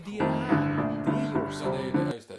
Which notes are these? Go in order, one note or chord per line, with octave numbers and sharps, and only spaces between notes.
F2 D#3 A3
A1 G2 D3
A#1 A#2 A3 D4
G1 G2 D3 A3
G1 G2 D3 G3
F2 C3 G3
D3 F3